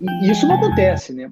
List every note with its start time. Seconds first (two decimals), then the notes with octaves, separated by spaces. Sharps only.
0.08 F3 G5
0.29 G#3 G#5
0.50 C3 A5
0.71 F2 G#5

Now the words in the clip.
E, e, isso não acontece, né?